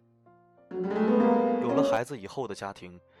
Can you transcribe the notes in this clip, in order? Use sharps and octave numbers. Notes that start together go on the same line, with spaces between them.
F#3
G3
G#3
A3
B3
A#3
C#4